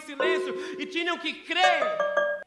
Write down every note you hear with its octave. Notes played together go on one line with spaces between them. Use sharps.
F#4 A#4 C5 C6
D5 D6
D#5 D#6
D5 D6
D5 D6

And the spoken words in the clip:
silêncio e tinham que crer